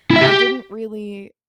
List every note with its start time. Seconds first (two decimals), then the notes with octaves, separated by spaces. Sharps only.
0.11 E4
0.16 E5
0.21 G4